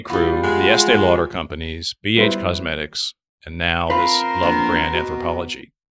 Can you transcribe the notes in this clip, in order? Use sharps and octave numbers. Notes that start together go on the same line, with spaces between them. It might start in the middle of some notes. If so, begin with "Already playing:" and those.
G3 B3 E4 F4
G#3 F#5
G3 B3 E4 B4 C5
C4 F4 A#4 B4 B5
A#1 B3
B2